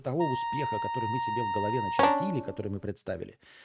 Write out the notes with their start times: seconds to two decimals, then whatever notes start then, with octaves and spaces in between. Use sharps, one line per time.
0.20 A#5
1.99 C#4 D4